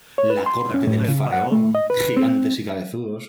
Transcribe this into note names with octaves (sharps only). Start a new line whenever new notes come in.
C#5
B4
C6
C#4
A2
C#3
F#5
A3
D#5
B4
C4